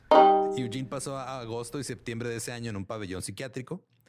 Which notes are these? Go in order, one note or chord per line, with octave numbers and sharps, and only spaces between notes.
G3 D#4